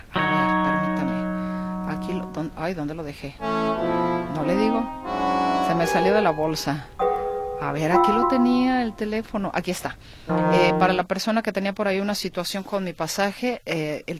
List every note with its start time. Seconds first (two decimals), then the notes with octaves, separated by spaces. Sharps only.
0.16 F#3 D#4 C#5
3.41 E3 A3 C#4
3.76 B2 F3 E4
4.40 C4 D#4
5.05 G#2 F#3 C#4 D4 E4 F#4
5.81 G4 A#4 B4 G#5
6.99 G#4 B4 E5 F#5 G5 D#6
7.91 F4 F5 G5 B5 E6
8.22 F#4
10.29 D#3 F3